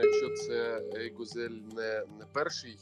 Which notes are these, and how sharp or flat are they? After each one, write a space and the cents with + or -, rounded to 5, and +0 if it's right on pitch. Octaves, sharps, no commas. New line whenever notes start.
G#4 +25